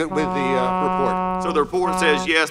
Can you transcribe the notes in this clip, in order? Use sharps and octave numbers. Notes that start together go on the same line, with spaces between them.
F#3
F#3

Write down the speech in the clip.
it with the uh, report. So the report says, yes,